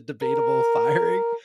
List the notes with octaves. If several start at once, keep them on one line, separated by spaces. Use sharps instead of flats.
A#4